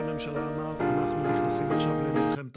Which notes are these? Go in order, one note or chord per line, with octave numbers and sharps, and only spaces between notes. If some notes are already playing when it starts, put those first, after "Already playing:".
Already playing: A#3 D#4 A#4 D5
A#3 D#4 A#4 D5
A#2 G3 D4 F4 G#4
A#2 G3 D4 F4 G#4
D#3 A#3 D#4 G#4
D#3 A#3 D#4 G#4